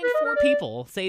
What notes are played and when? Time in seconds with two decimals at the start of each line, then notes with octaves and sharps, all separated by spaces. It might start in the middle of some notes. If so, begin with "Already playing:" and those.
0.03 B4
0.14 D#5
0.25 A#4
0.36 D5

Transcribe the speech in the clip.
in four people say